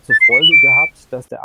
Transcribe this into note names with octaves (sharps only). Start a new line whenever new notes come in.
A6
C7
C#7
F#7
D7